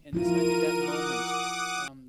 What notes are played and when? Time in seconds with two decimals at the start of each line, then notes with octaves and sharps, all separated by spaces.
0.13 F3 E4 F4 A#4 D#7
0.78 F#5 D6 D#6